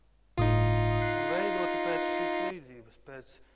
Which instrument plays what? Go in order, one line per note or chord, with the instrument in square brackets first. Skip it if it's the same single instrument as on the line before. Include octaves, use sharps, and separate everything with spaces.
[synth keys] G1 A2 D#6 [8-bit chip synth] D#4 F4
[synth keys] F#6 C7